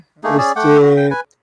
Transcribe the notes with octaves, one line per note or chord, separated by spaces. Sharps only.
A3 A#3 D#4 G#4
C#4 G#4 D5
A3 F#5 G5 D6
F#4
G5
B4 G#5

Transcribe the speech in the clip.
este,